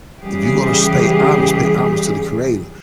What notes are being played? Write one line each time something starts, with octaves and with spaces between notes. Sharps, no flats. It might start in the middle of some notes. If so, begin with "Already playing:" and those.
C#3 E3 G3 G4 G#4